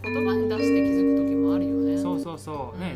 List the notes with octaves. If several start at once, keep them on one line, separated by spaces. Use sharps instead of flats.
B3 A4
C#4 A#4 D5